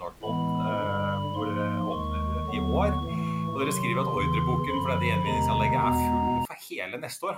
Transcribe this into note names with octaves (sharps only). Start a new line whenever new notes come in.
A2 E3 G#3 B3 B5
G2 D3 G3
G#2 F3 A#3 C6
D#2 D#3 G#3 C#6
D#2 D3 F#3 B3
A2 E3 A3 C#6
C3 D#3 F#3 C6
E2 C#3 E3
F#2 D3 F3 B5
E2 C3 D#3 G#3 A#5
E2 B2 G#3 B3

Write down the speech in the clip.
Northvolt, hvor dere åpner i år. Og dere skriver at ordreboken for dette gjenvinningsanlegget er full for hele neste år.